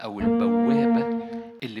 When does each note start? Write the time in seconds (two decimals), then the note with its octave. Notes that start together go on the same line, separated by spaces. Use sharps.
0.21 A#3